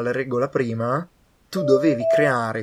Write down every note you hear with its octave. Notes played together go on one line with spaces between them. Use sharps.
D5
E5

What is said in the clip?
la regola prima, tu dovevi creare